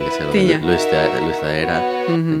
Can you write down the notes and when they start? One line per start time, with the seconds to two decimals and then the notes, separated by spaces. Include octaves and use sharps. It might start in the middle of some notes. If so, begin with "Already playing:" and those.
Already playing: B3 E4 B4
0.63 D#4 F#4 A#4 E5
1.58 B3 F#4 C#5